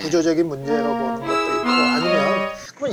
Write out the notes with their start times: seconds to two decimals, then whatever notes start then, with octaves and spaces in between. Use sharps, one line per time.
0.65 A#3 A#4
1.23 E4 G#4 E6
1.64 B3 C6 E6 F6
2.05 G3 C#5 D#5